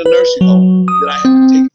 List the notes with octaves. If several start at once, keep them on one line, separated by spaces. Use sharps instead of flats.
B4
F#3
D#6
C4